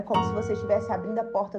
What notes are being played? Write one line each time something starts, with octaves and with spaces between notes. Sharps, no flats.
F2 G#2 A#4 F#5 A#5 C#6 F#7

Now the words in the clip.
como se você estivesse abrindo a porta